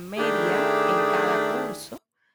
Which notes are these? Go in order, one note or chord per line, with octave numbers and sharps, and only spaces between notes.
D#3 A3 D4 E4 G4 G#4